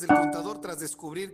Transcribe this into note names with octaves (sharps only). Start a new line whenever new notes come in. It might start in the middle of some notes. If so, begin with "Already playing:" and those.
D4 F#5